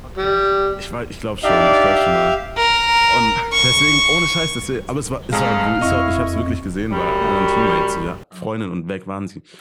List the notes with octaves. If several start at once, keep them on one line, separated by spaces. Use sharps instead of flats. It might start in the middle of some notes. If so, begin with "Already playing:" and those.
G3
D4 D#4 G4 D5 E5 F5
A#4
C#6
F2 G#3 F5 A#5
F2 E4 D#5 C#6
F#2 G3